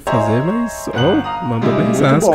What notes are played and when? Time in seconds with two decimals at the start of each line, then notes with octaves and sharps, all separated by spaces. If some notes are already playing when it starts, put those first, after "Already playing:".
0.07 G#4 C5 C#5 D#5 E5 A#5
0.93 G1 F#5 F#6 F#7
1.24 F5 A#5 D#6
1.61 A#2 C#3 G3 G#3 D#4 E4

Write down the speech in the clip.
fazer, mas, ó, oh, mandou bem Muito zás, bom,